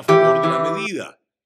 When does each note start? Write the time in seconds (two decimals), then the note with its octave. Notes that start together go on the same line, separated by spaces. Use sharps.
0.08 E3 G4
0.43 E3